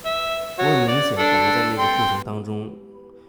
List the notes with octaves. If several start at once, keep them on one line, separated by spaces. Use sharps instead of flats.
E5
F#4 C#5
D5
D4 A4
G5 C6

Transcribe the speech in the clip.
我很明显感觉在那个过程当中，